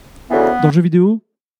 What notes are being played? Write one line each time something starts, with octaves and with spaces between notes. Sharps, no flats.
D2 C#3 E3 B3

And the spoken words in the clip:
dans le jeu vidéo,